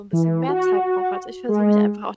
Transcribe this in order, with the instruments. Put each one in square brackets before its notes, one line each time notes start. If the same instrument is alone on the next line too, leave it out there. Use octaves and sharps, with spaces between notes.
[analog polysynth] E3
F#4
G#3